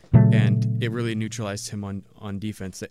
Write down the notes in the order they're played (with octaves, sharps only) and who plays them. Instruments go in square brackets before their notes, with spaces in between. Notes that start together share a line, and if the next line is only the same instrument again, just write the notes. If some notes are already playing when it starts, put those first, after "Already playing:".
[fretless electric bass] A#2 C#3 F#3 A3